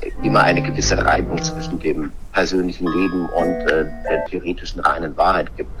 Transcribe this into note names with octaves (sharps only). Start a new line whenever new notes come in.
D3 C4
G#1
D#3 E3
C6 C#6 D#6 G#6 A6
G#6
A#3 B4 E5 F#5 A#6
C5 D5 E5 A5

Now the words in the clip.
immer eine gewisse Reibung zwischen dem persönlichen Leben und äh, der theoretischen reinen Wahrheit gibt.